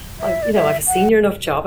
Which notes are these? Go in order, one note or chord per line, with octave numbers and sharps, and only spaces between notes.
E5
D5
E5
F#5